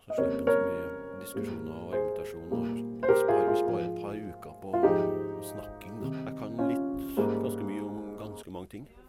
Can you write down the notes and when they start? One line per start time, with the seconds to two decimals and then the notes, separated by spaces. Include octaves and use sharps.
0.10 D#5
0.18 F2 C#3 G3 A#3 A#4 C#5
0.47 A#4 C#5
1.34 G#2 G3 A#3
1.92 G#4 C5
2.50 A#2 G3 A#3
3.03 C5
3.08 G4 A#4
3.28 F4 G#4
3.47 F4 G#4
3.67 G#2 F3 G#3 F4 G#4
4.73 F4
4.83 G#2 F3 G#3 D#4 G4
6.00 C3 D#3 G3
6.58 C#4 F4
7.17 G#2 G3 A#3